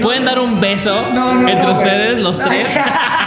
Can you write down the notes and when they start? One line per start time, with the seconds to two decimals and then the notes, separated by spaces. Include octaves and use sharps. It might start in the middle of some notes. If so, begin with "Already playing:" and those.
0.15 G3 A#3 D#4
0.54 G4 A4 D#5
0.89 F#4 C#5 D5 G#5
1.27 B2 F#3 G#3 G5
2.61 D3 C#4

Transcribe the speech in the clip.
pueden dar un beso No, no, entre ustedes, los tres?